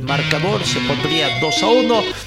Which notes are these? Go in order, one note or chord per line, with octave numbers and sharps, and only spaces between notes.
D#3
C#2
B2
F#4
F5
D#4
F#4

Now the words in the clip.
marcador, se pondría 2 a 1